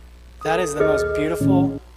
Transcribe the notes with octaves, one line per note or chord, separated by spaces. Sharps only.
A4 D#6
D#2 G#4 D#5 F6
A2 D#3 C#4